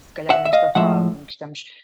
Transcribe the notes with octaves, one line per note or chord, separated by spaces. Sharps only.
E5 F#5
E5
D#5 F5
A2 F3 G#3 E5 F#5